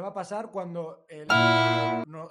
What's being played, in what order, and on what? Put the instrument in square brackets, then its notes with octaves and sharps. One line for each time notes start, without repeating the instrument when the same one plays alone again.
[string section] A#2 [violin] E4 [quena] F#5 [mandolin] F6